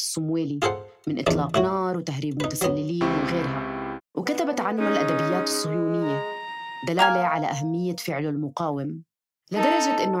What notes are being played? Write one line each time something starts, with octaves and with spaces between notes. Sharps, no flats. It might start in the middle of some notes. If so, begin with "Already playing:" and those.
F4 G#4 A4 C5 F#5
A#1 E2 D4 D#4 D5
A2 E4 F#4
D#4 B4
F#3 B3
C#2 C4 E4 G4 C#6
B3
G#3 C#4 D#4
A#5
A#3 A#4 G#5
D#4 A4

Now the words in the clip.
الصمويلي من إطلاق نار وتهريب متسللين وغيرها وكتبت عنه الأدبيات الصهيونية دلالة على أهمية فعله المقاوم. لدرجة أنه